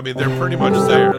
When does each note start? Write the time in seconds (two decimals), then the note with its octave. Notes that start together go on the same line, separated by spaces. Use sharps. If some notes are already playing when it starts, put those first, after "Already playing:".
0.16 C3
0.60 G3 G4
0.70 A4
0.82 G4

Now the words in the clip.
mean, they're pretty much just there. haven't